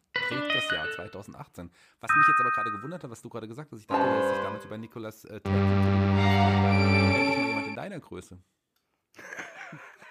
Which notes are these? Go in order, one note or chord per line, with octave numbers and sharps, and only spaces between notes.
B4
D4
D#5
F#6
A4
D#6 E6 G6 A#6 D#7
G2 C#4 C5 A5
G2
F5 F#5 A#5
C#4 A4 D7